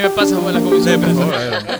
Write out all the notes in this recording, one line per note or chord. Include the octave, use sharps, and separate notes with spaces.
G4
D4
F3
A#3
G4
D4
F3